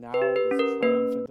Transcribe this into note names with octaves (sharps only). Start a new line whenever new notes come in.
B4
G4
B4
C#4
A#4
A#3 B4